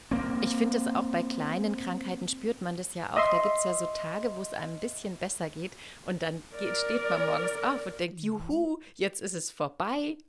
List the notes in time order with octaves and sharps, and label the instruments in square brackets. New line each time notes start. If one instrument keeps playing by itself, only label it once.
[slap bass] A#3 C4
[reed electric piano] D#5 E5 C6
[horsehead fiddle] A#4 D5